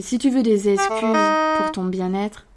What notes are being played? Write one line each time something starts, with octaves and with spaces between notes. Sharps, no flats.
G4
A3
A3
D#4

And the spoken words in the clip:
si tu veux des excuses pour ton bien-être,